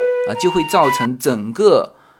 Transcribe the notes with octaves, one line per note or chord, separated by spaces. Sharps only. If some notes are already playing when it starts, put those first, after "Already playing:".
Already playing: B4
A#5
B5